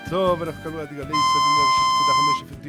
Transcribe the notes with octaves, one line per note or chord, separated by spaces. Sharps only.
C6